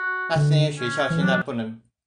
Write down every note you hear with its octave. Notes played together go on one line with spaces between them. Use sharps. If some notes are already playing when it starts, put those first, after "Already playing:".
Already playing: F#4
D3
C#4
E3
F#3 D4